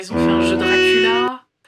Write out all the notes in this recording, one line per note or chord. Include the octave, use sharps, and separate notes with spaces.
E2
F#4